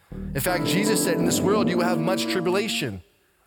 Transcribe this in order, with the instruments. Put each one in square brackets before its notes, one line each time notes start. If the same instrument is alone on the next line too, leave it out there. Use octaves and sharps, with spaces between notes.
[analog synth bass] D#1
[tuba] F1 [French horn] D3 [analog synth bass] E4
[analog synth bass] E4
[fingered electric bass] G2 B3 C4
[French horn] A#2 [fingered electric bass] A#3